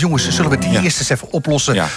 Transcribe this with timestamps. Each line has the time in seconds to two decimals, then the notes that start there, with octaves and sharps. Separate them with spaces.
0.12 F2 B2 C4
0.51 F#3 E5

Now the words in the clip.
Jongens, zullen we die eerst eens even oplossen...